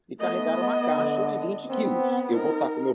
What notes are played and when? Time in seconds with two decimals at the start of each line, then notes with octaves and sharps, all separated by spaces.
0.20 A3 B3 D#5
0.91 D3
1.70 B3 C4
2.35 D#4 A#4